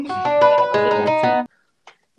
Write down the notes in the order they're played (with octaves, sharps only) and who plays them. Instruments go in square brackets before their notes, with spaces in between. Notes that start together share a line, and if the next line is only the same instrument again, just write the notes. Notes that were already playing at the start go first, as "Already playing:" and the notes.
[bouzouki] F#4
D4
B4
B4
G#3
D#4
D#4
B3